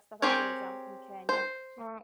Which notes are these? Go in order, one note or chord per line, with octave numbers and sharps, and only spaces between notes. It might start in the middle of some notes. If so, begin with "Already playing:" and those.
C4 G4 G#4 A#4 C#5
C5